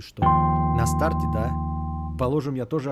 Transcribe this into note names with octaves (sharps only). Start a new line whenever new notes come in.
D#2 F3 G5 C6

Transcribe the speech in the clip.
что? На старте, да. Положим, я тоже